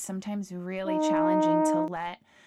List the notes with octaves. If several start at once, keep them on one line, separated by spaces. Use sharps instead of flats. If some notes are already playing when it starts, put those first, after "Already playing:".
D#4